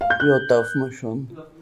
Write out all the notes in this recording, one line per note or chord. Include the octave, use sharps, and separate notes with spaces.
F5
G6
F#6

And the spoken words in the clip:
Ja, darf man schon.